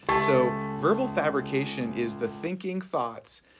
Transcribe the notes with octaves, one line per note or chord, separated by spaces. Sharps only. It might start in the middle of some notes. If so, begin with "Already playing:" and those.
C#2 A3 G4 A5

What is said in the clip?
So, verbal fabrication is the thinking thoughts,